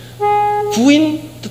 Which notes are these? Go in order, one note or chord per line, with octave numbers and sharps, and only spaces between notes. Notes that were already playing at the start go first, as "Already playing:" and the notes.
G#4